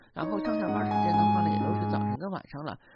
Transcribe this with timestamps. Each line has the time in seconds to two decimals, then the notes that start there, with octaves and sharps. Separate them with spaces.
0.22 D#4 C#5
0.45 D#5
0.67 G#2 F#5
0.91 G#5
1.14 G#2 G#5
1.60 G#2